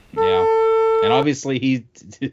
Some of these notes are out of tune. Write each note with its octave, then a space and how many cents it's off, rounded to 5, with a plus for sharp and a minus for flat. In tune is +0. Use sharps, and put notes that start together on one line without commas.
A4 +25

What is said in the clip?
yeah and obviously he